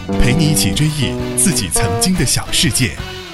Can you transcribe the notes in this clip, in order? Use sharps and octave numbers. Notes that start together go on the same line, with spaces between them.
G2
B2
A#3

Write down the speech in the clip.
陪你一起追忆自己曾经的小世界。